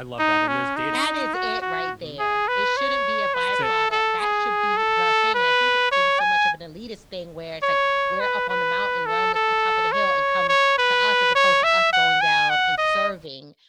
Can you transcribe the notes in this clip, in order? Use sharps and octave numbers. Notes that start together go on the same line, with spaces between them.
D#4
C#4
D#4
F#4
F#4
G#4
B4
C#5
B4
A4
A4
G#4
A4
B4
C#5
G#5
C#5
B4
B4
A4
A4
C#5
C#5
B4
C#5
E5
F#5
G#5
F#5
D#5